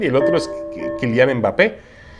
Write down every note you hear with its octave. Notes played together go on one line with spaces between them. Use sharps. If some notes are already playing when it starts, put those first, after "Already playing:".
E4 G4 D5
E4 G4 D5